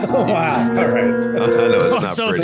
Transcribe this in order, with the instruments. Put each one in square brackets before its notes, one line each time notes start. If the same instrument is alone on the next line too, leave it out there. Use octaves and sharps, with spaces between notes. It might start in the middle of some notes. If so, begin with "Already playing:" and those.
Already playing: [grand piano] F4 [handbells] F5
[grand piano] B2
[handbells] D#5
[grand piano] A#3 [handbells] D#5
[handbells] B4
B4
[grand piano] A#3 [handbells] A#4
[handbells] A#4
[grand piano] F4 [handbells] B4
[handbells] B4
B4